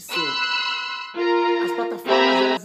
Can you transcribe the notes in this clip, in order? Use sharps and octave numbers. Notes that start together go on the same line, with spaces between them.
B5 C6 E6 F#6
F4 A#4 A#5
C4 G4 E5 G#5 A#5 B5